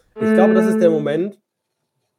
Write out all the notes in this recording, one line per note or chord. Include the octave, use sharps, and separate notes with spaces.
A3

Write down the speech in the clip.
Ich glaube, das ist der Moment,